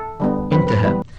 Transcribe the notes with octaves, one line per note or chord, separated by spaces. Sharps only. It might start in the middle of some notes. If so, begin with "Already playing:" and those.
Already playing: A4
D3 G3 B3
F#3 C4 B4
B4
E3 G3 B3 B4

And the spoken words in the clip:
انتهى.